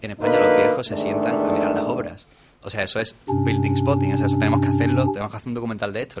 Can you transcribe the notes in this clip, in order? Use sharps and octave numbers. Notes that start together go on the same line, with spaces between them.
B2 D3 A#3 D#4 B4
E2 G#2 D#3 A3 D4
G2 C3 C#4 D4